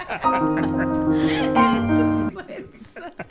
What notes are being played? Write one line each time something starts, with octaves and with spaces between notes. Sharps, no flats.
C4 A#5 D#6
D#3
F2
C4
D#4
D#3
D#3
C4
A#3 G5 C6
G2
D#4